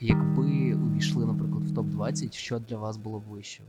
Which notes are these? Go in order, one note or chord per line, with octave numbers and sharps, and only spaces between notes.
D#3 G3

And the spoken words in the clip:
Якби увійшли, наприклад, в топ 20 що для вас було б вище?